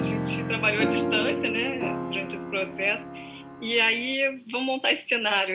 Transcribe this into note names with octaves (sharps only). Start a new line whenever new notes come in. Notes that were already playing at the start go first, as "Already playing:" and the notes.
Already playing: F2 C3 D#3 G3 A#3
G2 F3 A#3 C#4 F4
C#2 C#3 F3 C4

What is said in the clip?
A gente trabalhou à distância, né, durante esse processo. E aí, vamos montar esse cenário.